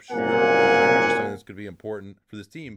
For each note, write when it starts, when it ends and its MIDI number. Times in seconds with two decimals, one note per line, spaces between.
0.11 1.32 30
0.11 1.32 36
0.11 1.32 46
0.11 1.32 58
0.11 1.32 78
0.11 1.32 80